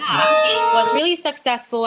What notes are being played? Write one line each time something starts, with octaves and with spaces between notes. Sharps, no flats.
D#5 A5
A4 A#4